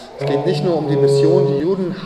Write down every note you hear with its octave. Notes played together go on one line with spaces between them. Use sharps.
C#3
D3
C#3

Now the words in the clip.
es geht nicht nur um die Mission, die Juden